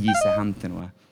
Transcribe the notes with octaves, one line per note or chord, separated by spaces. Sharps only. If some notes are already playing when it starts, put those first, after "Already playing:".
G5
F5
D#5